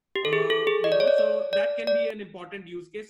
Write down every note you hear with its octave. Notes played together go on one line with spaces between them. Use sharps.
G4
A4
G#4
A4
G#4
D#5
D5
C#5
D5
D5
D5
D5